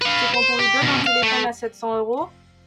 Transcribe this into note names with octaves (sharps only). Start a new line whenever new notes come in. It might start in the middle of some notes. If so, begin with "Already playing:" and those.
B4 F5
C5
G4
B2 C#4
F5
A3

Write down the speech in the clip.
c'est quand on lui donne un téléphone à 700 euros